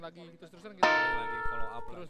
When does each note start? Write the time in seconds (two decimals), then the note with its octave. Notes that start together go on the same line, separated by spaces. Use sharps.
0.83 D#4 F4 A4 A#4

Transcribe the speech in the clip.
lagi terus terusan gitu. calling lagi follow up Terus,